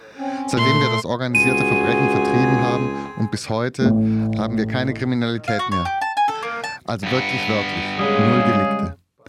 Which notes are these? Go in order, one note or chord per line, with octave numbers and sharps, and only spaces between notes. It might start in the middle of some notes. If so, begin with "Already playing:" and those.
C4 C#4
A#2 A3 A4 C6
C#2 C4 F#4 G#4 G#5 D#7
A1 A2
F5
F#4
C#5
G4
A5
G#5
A4
A#3
A5
G2 B3
C#3 G3 G#3 G#4